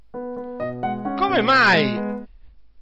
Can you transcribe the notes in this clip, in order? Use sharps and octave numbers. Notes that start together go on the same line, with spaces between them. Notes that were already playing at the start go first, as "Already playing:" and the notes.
B3
B3
B2 D#5
G#3 F#5
C#4 F#5
B2
B2
G#3
B3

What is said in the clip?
Come mai